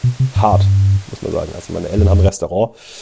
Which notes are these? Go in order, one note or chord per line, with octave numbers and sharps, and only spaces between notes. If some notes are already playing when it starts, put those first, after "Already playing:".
B2
C3
G2
G2
F2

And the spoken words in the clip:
hart, muss man sagen. Also meine Eltern haben ein Restaurant,